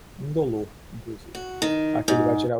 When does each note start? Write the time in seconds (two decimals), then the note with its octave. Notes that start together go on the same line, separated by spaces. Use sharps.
1.35 F#4
1.62 D#3
2.08 G#2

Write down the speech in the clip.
indolor, inclusive. Aqui ele vai tirar